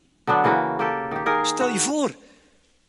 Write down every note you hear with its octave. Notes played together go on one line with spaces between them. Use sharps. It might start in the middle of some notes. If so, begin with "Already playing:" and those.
D3 F#3 B3 D4
C#3 E3 A#3 F#4
A#3 G4 A4
D#3 G4
D#3 G#4 A#4 F5
F#4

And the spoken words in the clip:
Stel je voor